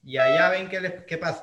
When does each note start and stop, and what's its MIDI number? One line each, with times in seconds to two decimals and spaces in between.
0.18 0.47 76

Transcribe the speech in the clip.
Y allá ven qué, les, qué pasa.